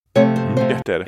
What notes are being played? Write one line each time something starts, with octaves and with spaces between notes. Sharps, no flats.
C3 F3 A3 C4 C#5
C5
C3 F3 A3 C4 C5